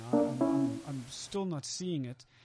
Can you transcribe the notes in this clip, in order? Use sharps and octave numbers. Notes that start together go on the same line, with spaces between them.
A#3 D4
C#4 E4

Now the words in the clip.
I, I'm I'm I'm still not seeing it,